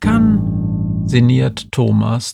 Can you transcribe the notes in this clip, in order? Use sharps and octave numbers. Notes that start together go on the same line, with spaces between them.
A1 G2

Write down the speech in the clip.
kann? sinniert Thomas,